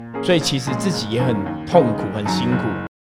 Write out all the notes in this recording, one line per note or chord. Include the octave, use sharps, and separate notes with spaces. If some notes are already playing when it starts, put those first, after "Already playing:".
Already playing: A#2
A#3 C#4 G#4
A#1
A#2 G#3 C#4 G#4
F#1
F#2 D#3 A#3 C#4
D#2
C#3 G#3 D#4
F#1
F#2 D#3 F#3
F#1